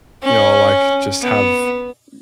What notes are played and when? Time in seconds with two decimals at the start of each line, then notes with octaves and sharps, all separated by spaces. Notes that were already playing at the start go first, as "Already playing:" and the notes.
0.23 C#4
1.22 B3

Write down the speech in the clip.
you know, I'll like just have